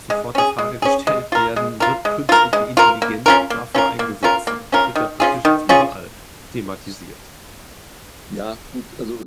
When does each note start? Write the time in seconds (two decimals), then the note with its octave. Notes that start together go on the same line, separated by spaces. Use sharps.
0.10 G#3
0.35 C#4 G#4
0.59 G#3
0.82 C#4 G#4
1.07 G#3
1.32 F4 A#4
1.56 G#3
1.80 F4 A#4
2.05 G#3
2.29 F4 A#4
2.53 G#3
2.77 F4 A#4
3.02 A#3
3.26 C#4 F4 A#4
3.50 A#3
3.75 C#4 F4 A#4
3.99 A#3
4.23 C#4 F4 A#4
4.47 A#3
4.72 C#4 F4 A#4
4.96 D#3
5.20 C#4 F4 G#4
5.45 D#3
5.69 C#4 F4 G#4